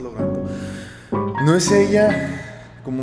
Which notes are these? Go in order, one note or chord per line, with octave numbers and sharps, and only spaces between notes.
G1 F#2 C#5
G#2 G3 C#5 B5 C#6 D6
A#5 G#6
G1 D4 B5
F2 C#3 D#5 G#6 B6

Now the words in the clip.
logrando. No es ella, como